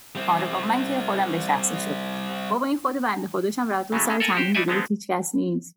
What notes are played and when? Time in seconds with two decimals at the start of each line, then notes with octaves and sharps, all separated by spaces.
0.15 G3 C4
3.92 C#3 F#3 G#3 A3
4.06 C#3 G#3
4.20 A4 A#4 F#5 G#5 A#5
4.35 F#4 G4 C5
4.55 E3 D#4 D5 E5 G#5
4.68 D3 G#3 B3 C4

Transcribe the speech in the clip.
آره با من که خودم به شخص شوکه شدم. بابا این خود بنده خودش هم رفته بود سر تمرین دیده بود هیچ کس نیست.